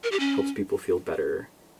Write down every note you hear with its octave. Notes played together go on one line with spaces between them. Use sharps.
A#4
G4
C#4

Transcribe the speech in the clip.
helps people feel better